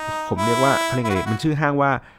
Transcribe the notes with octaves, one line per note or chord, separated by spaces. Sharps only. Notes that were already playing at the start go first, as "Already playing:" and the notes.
Already playing: D#4
E4
E4
F#4
E4
F#4